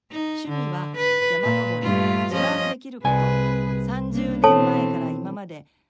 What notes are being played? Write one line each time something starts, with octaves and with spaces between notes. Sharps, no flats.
D#4
D3
B4
A#2 B4
G2 A3 F4
F3 C#4 D#5
C2 C3 G#4 B4 G#5
C#3 A#3 D4
B2 E3 C4 A4 C#5 A5